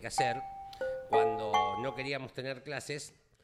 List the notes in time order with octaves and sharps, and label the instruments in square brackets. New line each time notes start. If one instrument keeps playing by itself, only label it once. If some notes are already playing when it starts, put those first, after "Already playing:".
[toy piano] G5
C5
A4 F5 G#5
F#5 G#5 C#6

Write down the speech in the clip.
que hacer, cuando no queríamos tener clases,